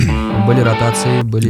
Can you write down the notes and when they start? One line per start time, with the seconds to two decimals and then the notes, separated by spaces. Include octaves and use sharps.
0.09 A2
0.30 G3
0.50 A2
0.65 A#4
0.72 G3 A4
0.92 G3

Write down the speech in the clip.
Были ротации, были...